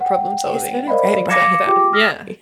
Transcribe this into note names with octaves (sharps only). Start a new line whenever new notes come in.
F#5 G5
A#4 C5 D5 D#5 F5 B5
F5 D6 G#6 A#6 C#7 E7
F4 G4 G#4 G5 D6
D#6 F6 A#6 B6